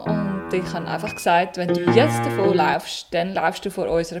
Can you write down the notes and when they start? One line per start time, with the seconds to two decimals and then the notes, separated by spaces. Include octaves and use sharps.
0.06 E2
1.07 D#7
1.69 F3
1.87 A#2
2.44 F3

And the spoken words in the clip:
Und ich habe einfach gesagt, wenn du jetzt davon laufst, dann laufst du vor unserer